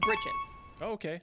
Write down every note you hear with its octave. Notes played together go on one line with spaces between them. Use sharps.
C#6
A5
C#6